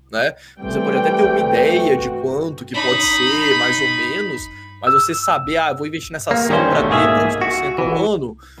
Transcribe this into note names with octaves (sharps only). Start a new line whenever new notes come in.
E3 G3 A3 C4 G5
F#4
D#4 B5
E6
A#3
G2 D#3 G3 C#4 C5
B2 A3
G#2 A#3 G#4 C5 E5
F#4
E3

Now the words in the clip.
né? Você pode até ter uma ideia de quanto que pode ser, mais ou menos, mas você saber, ah, vou investir nessa ação para ter tantos por cento ao ano,